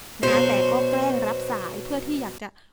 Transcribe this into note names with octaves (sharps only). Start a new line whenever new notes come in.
B2 F#3 C5